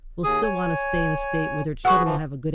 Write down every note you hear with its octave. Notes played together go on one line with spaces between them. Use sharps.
D#2 G#4 D#6
C#5 G#5
F#4 G#4 B4 F#5 C#6
E3 F3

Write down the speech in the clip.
will still want to stay in a state where their children will have a good